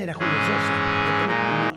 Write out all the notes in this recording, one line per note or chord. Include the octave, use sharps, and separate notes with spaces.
G#2 E3 G#3 C#4 G#4
A#2 G#3 D#4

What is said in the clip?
era Julio Sosa. Después no, no,